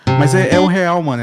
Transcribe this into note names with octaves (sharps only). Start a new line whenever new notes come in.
C3
D4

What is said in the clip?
Mas é, é o real, mano.